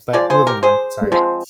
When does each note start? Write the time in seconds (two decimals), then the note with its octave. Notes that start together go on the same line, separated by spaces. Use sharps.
0.13 F3 G#3 D5
0.30 G#4 C5
0.47 G4 A#4
0.63 G#4 C5
1.12 F3 G#3 C4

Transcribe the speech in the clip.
But moving on. Sorry. Yeah.